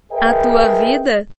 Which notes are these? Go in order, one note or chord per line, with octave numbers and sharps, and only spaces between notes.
G#4 A#4 B4 D#5 E5 G5